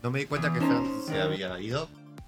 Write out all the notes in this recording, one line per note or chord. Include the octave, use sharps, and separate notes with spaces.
E2
C#4 D#4 C5 A5 A#5
D#3 D4 A#4